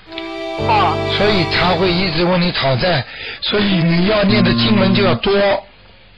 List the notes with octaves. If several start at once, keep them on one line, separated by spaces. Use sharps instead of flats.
E4 G4
G1 A3 D5
E4
A#2